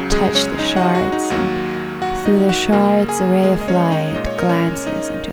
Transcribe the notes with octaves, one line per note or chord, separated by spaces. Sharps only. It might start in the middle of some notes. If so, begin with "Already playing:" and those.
Already playing: C#2 C#3 F#3
G#3 G#4
C#4 C#5
D#4 D#5
F#4 F#5
F#4
D#4
D#2 D#3 F#3 A#3 F#4
F#4 F#5
D#4 D#5
F#4 F#5
F#2 C#3 A#3 A#4
G#4 G#5
G#3 G#4
D#5
C#4 C#5
D#4 D#5
A#2 G#3 D#5
C#5
A#4
C#4 C#5
D#4 D#5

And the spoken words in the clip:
touch the shards, and through the shards, a ray of light glances into